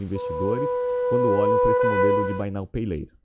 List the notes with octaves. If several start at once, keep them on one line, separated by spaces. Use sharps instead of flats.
B4
B4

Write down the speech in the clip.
investidores quando olham para esse modelo de Buy Now Pay Later.